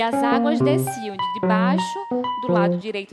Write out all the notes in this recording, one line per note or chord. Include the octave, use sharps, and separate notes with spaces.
C#4
A#3
C3
G5
B5
F#3
A#5
B3
B5
F3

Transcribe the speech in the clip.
as águas desciam de debaixo do lado direito